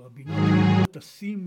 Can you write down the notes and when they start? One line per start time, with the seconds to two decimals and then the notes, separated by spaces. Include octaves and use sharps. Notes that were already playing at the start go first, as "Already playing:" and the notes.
0.25 G#2 D#3 F#3 G#4